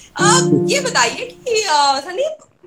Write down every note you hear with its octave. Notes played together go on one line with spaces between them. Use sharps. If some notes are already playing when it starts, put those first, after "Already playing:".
D#3 F#3 D4 F4